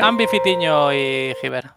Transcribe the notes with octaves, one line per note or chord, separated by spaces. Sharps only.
C5
A#4